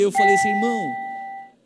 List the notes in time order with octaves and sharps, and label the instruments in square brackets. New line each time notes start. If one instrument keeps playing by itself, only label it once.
[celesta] G5 B6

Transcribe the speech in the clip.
Eu falei assim, irmão,